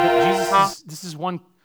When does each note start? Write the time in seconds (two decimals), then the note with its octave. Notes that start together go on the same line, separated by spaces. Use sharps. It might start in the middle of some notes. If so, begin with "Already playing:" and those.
Already playing: F4 A#4 E5 G5
0.53 G3